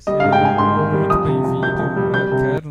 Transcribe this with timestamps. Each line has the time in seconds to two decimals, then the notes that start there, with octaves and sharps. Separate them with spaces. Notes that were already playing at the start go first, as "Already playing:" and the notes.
0.07 G3 D#5
0.20 G#2 F5
0.32 G5
0.41 G#2 G#5
0.58 G#2 C6
0.75 D#3
0.93 G3
1.10 F2 D#6
1.28 C3
1.44 F2
1.63 F2 G6
1.80 F2
1.96 G3
2.14 G3 G6
2.32 C3